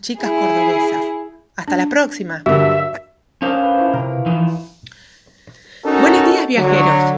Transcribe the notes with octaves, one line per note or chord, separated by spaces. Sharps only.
E4 G#4
D4
G2 D3 F#3 F#4 A#4 E5
C#4 D4 A#4 C5 F5 D#6
B4
F3 E4 C#5
C3 A#4
E3 F3 D#4
C#4 D#4 F#4 A4 A#4
D3 F#3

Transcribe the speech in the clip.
Chicas Cordobesas. Hasta la próxima. Buenos días viajeros,